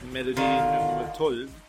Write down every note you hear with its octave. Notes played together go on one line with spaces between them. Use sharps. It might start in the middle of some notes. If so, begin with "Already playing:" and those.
D3 D#3 F4 F5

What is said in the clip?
Mélodie nummer 12.